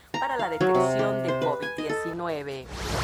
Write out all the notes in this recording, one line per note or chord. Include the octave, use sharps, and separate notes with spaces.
A#5
F5
F#3
C3
G4
C5
B4
G#5
D#5
A4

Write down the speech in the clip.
para la detección de COVID-19.